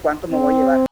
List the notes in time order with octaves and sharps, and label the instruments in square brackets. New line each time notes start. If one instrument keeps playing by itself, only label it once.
[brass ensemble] C4